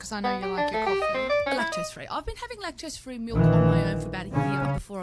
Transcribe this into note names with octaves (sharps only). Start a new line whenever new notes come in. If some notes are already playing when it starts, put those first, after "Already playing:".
B3
G4
D4
A3
G4
D#5
C4
D5
C#4
E4
D#5
A#1 D#3 E3
C#3 C#4